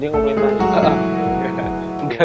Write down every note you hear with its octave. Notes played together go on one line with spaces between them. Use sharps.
A3 A4
G#3 G#4
F#3 F#4
E3 E4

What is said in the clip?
dia ngumpulin tai. Heeh. Oh, enggak